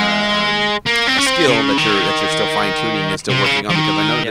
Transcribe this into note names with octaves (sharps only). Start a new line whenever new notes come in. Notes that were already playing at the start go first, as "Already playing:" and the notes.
Already playing: G#3
A#3
C4
C#4
C4
C#3
D#3
C3
C#3
F3
D#3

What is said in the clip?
uh, um, a skill that you're that you're still fine tuning and still working on because I know that Yeah.